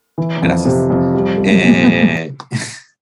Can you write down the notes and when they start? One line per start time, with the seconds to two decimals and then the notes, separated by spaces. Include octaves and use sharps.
0.18 E3
0.42 F2
0.65 C3
0.90 F2
1.15 G3
1.37 C2
1.63 A#2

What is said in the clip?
Gracias. Eh,